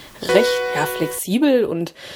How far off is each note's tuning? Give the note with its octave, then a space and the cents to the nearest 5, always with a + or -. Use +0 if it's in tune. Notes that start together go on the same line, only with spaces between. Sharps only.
F#4 +0 B4 +0